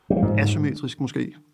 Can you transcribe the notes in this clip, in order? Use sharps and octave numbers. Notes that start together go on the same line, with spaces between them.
G3
F3
G#2